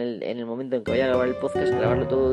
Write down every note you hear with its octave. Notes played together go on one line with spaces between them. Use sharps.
C5
D5
F#4
B2
D#2